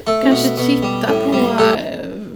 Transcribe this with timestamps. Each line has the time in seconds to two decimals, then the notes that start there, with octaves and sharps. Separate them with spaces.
0.07 A3 A4
0.32 B2
0.58 B2
0.83 G3
1.08 A2
1.33 G3
1.58 G3 A4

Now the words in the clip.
Kanske just. titta på, eh,